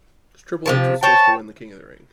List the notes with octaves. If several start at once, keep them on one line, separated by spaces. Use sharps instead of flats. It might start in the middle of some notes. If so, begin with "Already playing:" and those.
C3 F3 A5
C5 C#5 G5 A5